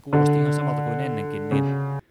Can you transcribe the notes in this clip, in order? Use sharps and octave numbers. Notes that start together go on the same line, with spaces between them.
D3
C#3